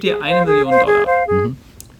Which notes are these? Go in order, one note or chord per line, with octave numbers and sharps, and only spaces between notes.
G#4
C5 F5
G#4
C5 F5
G#4
C5 F5
G#4